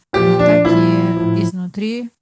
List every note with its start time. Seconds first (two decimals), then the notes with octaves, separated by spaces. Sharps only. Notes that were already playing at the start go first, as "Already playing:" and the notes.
0.13 A#2 F3 G4
0.39 D4
0.65 A#2 F3 E4
1.17 A2 F3